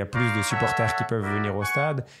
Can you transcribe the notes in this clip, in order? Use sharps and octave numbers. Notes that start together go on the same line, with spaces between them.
C5 D5 F5 A#5 C#6
A4 C#5 E5 F#5
E4 F#4 A#4 D5
F#5 G#5 C#6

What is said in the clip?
a plus de supporters qui peuvent venir au stade